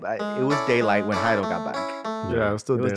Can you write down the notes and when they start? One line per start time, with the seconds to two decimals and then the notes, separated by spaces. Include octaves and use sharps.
0.20 G#3
0.50 C#4 E4 A4 D5
0.81 G#3
1.12 C#4 E4 A4 D5
1.43 A3
1.74 C#4 E4
2.05 A3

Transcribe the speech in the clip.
But it was daylight when Heido got back. Yeah, it was still It was daylight.